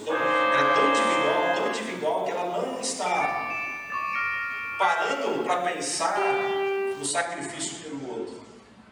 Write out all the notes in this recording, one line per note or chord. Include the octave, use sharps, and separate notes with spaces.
F#2 C#3 D4 D#4 C5 G#5
D7
D6 A6 C#7
E7
C#6 D6 A6
F6 A#6 C#7 D7
E6 F6 G6 B6
G4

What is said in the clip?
Então, ela é tão individual, tão individual, que ela não está parando para pensar no sacrifício pelo outro.